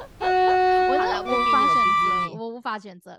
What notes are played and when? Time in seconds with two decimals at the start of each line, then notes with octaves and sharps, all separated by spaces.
0.21 F#4
1.28 B5 D6